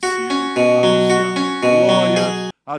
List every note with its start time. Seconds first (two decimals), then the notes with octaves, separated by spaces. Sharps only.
0.03 F#4
0.30 C#4
0.56 B2
0.83 F#3
1.10 F#4
1.36 C#4
1.63 B2
1.89 F#3
2.16 G#4